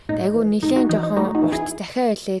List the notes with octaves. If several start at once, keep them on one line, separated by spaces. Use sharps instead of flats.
A2 D#4
E3
A2 D#4
D#4 F#4
E3 D#4
D#4
A2 D#4 F#4
D#4 F#4
E3
E4 G#4